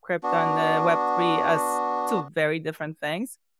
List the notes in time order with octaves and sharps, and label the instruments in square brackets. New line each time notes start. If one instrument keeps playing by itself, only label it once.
[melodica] B3 D4 F#4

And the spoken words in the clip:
crypto and the Web3 as two very different things.